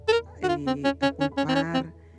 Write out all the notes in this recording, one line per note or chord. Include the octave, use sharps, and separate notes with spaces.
A4
A#4
F#4
F4
C4
C#4
C#4
C#4
C#4
C4
C#4
C4